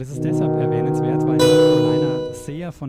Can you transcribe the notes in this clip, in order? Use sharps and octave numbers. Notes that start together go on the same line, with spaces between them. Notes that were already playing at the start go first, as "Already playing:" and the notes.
B2 D#3
B4